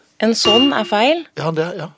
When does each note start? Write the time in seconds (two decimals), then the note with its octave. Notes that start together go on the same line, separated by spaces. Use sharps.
0.45 F4 F7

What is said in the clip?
en sånn er feil, Ja, det, ja.